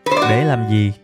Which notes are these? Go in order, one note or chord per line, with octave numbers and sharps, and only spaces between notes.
B4
C5
D5
F#4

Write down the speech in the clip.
Để làm gì?